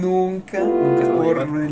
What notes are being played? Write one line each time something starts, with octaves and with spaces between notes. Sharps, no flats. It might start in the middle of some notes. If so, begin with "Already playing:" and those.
G3 A3 B3 E4 F4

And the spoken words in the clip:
nunca Nunca se van a por llevar.